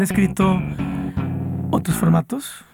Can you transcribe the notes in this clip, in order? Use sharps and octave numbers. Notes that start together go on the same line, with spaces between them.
C2 F#3
G1 D2 C3
F#1 D2 F#3 C#4
F#2 C3 E3
A1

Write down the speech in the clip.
he escrito otros formatos